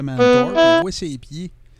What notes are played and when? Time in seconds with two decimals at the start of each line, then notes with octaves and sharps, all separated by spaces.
0.20 B3
0.57 E4